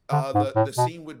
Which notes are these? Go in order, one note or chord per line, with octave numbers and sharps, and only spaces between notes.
D3
G#2
A2
B2